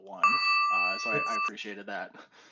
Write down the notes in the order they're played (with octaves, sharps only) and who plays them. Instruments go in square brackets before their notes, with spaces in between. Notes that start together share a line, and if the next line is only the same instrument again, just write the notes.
[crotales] D6